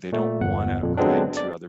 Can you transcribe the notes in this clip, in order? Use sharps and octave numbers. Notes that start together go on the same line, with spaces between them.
A#2 A3
G1 E2 F#5
F2 A#2
D3 F#3 G#3 B3 C4 D4
D5